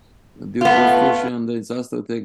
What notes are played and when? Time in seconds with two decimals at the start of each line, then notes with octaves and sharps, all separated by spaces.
0.61 F4
0.65 B3
0.69 A3